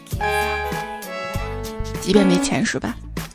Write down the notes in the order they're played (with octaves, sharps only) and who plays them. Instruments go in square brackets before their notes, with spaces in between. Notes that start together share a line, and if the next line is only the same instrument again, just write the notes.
[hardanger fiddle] G#3 G5 [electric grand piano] G#5 G#6
[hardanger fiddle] B4
C#5 E5
A3
[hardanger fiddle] B3 D4 [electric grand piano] C#4